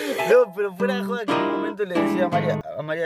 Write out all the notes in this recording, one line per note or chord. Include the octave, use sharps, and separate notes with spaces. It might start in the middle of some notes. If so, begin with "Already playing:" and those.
E5 G#5 A5
G3
D4 E4 F4 G4 A#4 D#5
G3 G#3 D4 E4
A2 D#3 G#3 A3